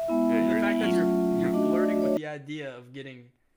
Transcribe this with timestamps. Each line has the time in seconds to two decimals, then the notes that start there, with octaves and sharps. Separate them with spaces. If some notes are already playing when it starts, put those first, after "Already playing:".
Already playing: E5
0.08 G#3 B3 E4
0.81 F#3 A3 C#4 F4
1.53 A3 D4 F#4 D#5
1.78 D5
2.02 C#5